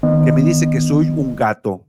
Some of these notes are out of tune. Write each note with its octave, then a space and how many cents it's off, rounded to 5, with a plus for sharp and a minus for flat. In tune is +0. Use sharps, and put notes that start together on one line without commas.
D#3 +0 B3 +0 D#5 -30